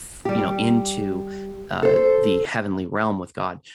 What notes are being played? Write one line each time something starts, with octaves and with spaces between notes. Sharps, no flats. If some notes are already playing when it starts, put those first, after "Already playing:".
G3 G4
A4 C5